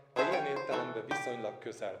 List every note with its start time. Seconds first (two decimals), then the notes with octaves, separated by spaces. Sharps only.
0.16 E3 G#4 A4 C5 E5
0.31 C#4 C#5 G5
0.56 C5
0.71 E3 A3 A4
1.11 G4